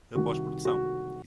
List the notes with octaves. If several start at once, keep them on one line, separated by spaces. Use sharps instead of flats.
C2 C3 D#3 F#4
F#4